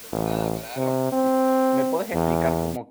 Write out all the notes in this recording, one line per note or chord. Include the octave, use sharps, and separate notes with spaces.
A1
C3
C4
E2